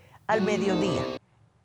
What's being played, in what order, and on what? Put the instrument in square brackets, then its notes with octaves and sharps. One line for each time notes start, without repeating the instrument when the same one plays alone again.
[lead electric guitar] F#2 A2 [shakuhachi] F#4
[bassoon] C2 [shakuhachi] D#4 [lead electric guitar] A4
[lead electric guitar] B2 [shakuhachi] D6